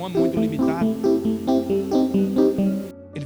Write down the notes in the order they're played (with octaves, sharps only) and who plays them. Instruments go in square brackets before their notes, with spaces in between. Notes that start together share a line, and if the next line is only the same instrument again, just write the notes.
[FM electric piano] C4 E4 G4
A3
C4 E4 G4
A3
C4 E4 G4
A3
C4 E4 G4
G3
C4 D#4 G4
G3
C4 D#4 G4
G3